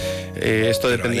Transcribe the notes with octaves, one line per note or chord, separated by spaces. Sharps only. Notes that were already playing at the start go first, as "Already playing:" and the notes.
Already playing: F#2 D#3 C#5
C#5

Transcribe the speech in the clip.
eh, esto Pero depende...